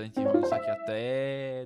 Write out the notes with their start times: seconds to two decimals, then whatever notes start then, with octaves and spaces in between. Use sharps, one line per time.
0.17 C4
0.25 C#5
0.34 F4
0.43 C5
0.52 E5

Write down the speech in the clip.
a gente enrola isso aqui até